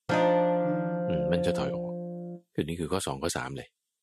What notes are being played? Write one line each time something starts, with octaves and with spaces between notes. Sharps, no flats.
F3 D4 D#4